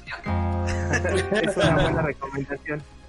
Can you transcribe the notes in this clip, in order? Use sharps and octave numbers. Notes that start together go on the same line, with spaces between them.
F2 G#3 C7
F#4 G4
E1 D2 D#4 E5 E6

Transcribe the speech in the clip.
es una buena recomendación.